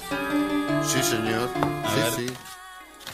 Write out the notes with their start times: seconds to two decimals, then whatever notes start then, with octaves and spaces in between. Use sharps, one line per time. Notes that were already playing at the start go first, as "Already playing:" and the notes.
Already playing: F2
0.11 G3 C#4
0.30 D4
0.39 G3
0.49 D4
0.68 D3 E4
0.97 G3 F4
1.26 F2 F#4
1.55 D3 F4
1.83 B2 E4